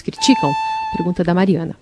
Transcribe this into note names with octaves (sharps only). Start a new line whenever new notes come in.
A5